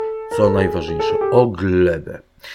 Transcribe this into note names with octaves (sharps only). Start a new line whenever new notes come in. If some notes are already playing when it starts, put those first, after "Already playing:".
Already playing: A4
A#4
A4
G#4
G#4
A4
G#4
G4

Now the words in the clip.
co najważniejsze, o glebę.